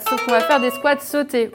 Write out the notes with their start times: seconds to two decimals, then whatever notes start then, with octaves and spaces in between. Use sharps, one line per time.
0.06 A4
0.17 A#4
0.29 B4
0.40 E4
0.51 C#5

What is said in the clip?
sauf qu'on va faire des squats sautés